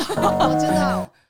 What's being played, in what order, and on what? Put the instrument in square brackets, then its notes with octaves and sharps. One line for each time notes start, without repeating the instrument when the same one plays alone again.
[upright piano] F#1 [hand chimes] D#5
[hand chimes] F#5
[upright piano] D#3 [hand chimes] D#5
[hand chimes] F#5
[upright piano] F#2 [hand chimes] D#5